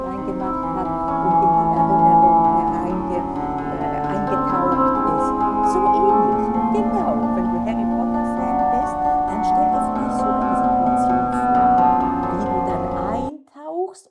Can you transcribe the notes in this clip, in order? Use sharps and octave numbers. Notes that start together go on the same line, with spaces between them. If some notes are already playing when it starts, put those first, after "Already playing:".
Already playing: C4
D#3
E4
E3
E3
C#4
E3
A3
C#4
E3
E3
D3
F#2
F#2
F#2
D3
D3
D3
D3
C4
E4
C4
G#3
C4
G#3
G#3
G#3
A3
A#2
F3
D4
A#2
D4
A#2
A#2
D4
D4
F#3
D4
F#4
D4
F#3
A3
C4
B2
C4
B2
B2
B2
B2
B2
F#2
F3
F#2
F#2
F3
F#2
F#2